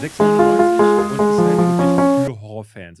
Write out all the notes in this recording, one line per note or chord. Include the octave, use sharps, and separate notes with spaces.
G#3
F4
F4
G#3
G#4
G#3
F3
F3
C#4
C#4